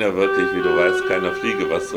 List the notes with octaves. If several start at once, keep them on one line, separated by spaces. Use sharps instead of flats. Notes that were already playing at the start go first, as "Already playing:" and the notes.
G4
F#4
G4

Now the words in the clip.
ja wirklich, wie du weißt, keiner Fliege was zu